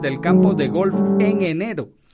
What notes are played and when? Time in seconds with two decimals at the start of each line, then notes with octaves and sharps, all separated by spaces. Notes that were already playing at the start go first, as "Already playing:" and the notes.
Already playing: C#3 E3 A3
0.26 G#2 D#3 F#3 G#3
0.92 A2 F#3 G3 A3 C#4 F#4